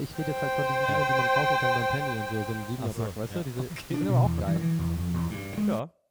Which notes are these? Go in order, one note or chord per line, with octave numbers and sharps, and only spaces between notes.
C5 G5
D4
B2
E2
E3
E3
E2
F2
E2
G2
G#3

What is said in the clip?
Ich rede jetzt halt von diesen Ja. Dingern, die man kaufen kann beim Penny und so, so ein siebener Ach so, weißt ja, du? Diese, okay. die sind aber auch geil. Ja,